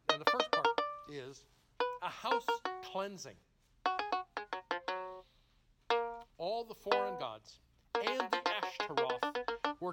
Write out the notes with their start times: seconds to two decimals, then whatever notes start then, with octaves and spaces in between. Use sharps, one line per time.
0.09 D#5
0.27 D5
0.40 D#5
0.53 D5
0.65 A#4
0.78 D5
1.80 B4
2.31 A#4
2.48 A#4
2.65 F#4
3.86 F#4
3.99 G#4
4.12 F#4
4.37 G#3
4.53 F#3
4.71 F3
4.88 F#3
5.90 A#3
6.91 B3
7.95 A#3
8.07 G#3
8.20 F#3
8.33 F3
8.46 F3
8.63 F#3
8.80 G#3
8.97 A#3
9.10 B3
9.23 D4
9.35 B3
9.48 A#3
9.64 D4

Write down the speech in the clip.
And the first part is a house cleansing. All the foreign gods and the Ashtaroth were